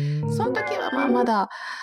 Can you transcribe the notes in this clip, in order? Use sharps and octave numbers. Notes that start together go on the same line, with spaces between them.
A2 A#4
C4 F#4 B4
D5 F#5 G#5 C6
A5 G6
C#4 G5 D6
B3 F#4 G4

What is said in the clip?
その時はまあまだ